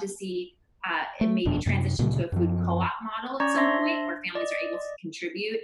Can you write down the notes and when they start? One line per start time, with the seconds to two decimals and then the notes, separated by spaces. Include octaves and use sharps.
1.21 A3
1.45 D#1 F2 B2 D4
1.66 F#2 C3
1.99 D2 A#2 C#3
2.32 F#2 F3
3.40 C#4 D5 A#5 C#6 G#6
3.55 D4 C5 E5 C6 A#6
4.35 D5 D#5